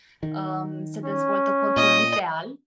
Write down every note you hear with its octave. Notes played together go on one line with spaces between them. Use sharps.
D#3
C#4
A#2 D#5